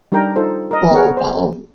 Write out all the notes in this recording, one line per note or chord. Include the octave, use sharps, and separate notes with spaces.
G3 D4 D#4 A#4 G5 A#5
D#4 F4 A4 C5
A#4 D#5
B3 G#4 A#4 C#5 F#5
C5